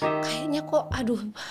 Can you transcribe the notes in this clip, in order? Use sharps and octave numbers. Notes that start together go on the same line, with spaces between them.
D#3 G4 D#5 E5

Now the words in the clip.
kayaknya kok aduh